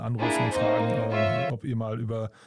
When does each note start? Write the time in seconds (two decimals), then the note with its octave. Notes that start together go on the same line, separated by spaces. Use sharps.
0.20 A#3 D4 E4 G#4
0.52 A#3 C4 D#4 C5
1.10 F4 C#5 E5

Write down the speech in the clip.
anrufen und fragen, äh, ob ihr mal über,